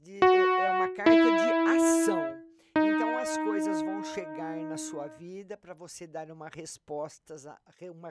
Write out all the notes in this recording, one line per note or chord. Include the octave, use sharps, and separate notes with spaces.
F#4
E4
D#4